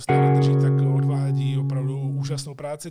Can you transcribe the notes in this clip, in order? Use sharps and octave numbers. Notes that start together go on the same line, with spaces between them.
C#3 F#4 G#4 A#4 F#5